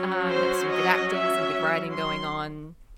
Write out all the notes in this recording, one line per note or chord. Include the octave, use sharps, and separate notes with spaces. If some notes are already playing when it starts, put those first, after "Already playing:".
Already playing: F#3 C#4
C5
D#5
E5
C6